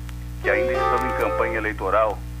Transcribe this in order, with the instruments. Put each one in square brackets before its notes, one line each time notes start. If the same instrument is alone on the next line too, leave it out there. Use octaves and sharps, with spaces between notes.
[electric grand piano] F#4 C5
[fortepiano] G4 D6 [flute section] A4 D#6